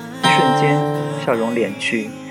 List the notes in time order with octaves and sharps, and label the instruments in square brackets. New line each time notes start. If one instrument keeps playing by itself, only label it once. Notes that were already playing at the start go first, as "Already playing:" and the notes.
[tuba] D3 [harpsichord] C4 G5 A#5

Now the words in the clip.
一瞬间。笑容敛去，